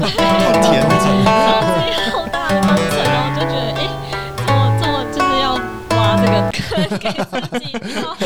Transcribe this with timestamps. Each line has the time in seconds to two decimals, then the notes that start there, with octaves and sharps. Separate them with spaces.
0.18 G3 E4
0.29 F#3
0.40 G3
0.54 E3 A3
0.81 A3
0.90 G3 F#4
1.26 A3
1.62 E4
1.98 G3
2.33 C#4
2.49 G3
2.63 F#3
2.68 B2
2.77 E3
2.91 D3
3.05 C#3 D4
3.40 E3
3.76 G4
4.13 G3
4.38 B2
4.48 A2 C#4
4.84 D3
5.20 F#4
5.56 F#3
5.90 A2 E4
6.04 G2
6.17 A2
6.27 E3